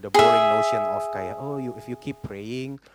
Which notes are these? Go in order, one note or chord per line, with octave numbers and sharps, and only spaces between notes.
G#4 E5